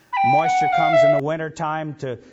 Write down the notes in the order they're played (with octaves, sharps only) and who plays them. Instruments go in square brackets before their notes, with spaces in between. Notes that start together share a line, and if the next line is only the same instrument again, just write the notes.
[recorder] B5
G5
F#5
F5
E5